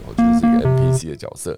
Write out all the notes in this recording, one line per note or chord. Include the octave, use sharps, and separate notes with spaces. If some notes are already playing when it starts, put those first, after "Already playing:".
A#3
A#3
C3